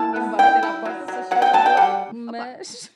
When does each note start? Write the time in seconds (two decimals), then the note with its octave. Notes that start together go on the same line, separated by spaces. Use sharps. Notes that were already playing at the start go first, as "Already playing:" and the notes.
Already playing: E4 A5
0.16 B3
0.39 E4 G5
0.63 E4
0.85 F#3
1.08 F#3
1.31 F#3 F#5
1.42 G5
1.53 F#3 A5
1.66 G5
1.77 G3 F#5